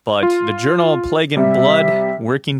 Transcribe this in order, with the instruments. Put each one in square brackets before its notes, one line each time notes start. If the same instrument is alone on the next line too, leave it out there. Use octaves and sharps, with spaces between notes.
[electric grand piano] F4
[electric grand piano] C3 G3 [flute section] E5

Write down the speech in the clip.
But the journal Plague and Blood, working